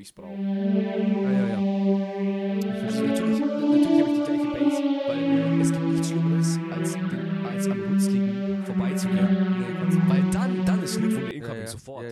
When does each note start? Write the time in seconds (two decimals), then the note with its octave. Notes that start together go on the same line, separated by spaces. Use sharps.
0.15 G3
0.53 A3
0.91 G3
2.42 A3
2.80 C#4
3.17 D4
3.55 E4
3.94 D4
4.32 C#4
5.06 E3
5.82 E3
6.20 E3
6.57 F#3
6.96 G3
7.71 G3
8.47 F#3
8.85 G3
9.22 F#3
9.61 E3
9.98 F#3
10.74 A3